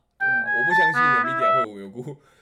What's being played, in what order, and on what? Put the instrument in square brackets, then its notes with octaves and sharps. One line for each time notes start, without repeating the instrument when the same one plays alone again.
[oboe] G5
G#5
A5
B3
E4
E5